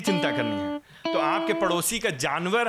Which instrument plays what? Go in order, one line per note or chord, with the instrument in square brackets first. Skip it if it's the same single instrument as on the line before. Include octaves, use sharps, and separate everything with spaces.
[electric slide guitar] D4
E4